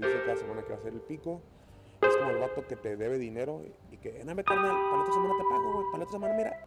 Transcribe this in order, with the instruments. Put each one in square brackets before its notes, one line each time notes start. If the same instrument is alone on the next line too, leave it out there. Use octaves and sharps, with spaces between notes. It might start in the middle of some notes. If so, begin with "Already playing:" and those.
[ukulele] G4 A4 A#4 C5
[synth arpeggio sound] G#4 C5
[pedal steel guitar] G4 D#6 [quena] B5
[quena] E5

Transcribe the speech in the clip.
dice cada semana que va a ser el pico. Es como el vato que te debe dinero y que, dame carnal, para la otra semana te pago, güey. Para la otra semana, mira,